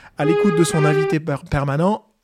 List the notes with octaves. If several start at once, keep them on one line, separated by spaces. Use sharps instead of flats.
G#4
G4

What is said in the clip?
à l'écoute de son invité permanent,